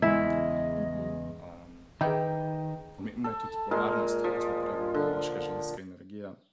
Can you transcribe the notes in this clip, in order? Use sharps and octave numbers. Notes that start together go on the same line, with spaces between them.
E2 C#3 G#3 E4 D#5
D#3 D#4 E4 G4 G#4 B4 D#5 G5
A4
A#2 G#3 A#4 C6
F3
D3